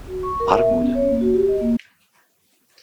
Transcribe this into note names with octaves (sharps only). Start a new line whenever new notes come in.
F#4
C#6
A#4
E5
B3
C#4
C#5
A#3
F#4
G4
D#5
A#3